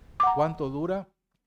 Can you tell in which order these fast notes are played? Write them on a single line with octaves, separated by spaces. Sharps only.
D6 F#5 A#5